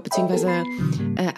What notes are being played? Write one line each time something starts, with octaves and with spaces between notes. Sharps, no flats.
A4 C#5 D#5 E5 G5 B5
A#3 B3 G4 A4 A#4
B3 B5 C7
B2 D3 E3 F#3
G#2 C#3 G3 A#3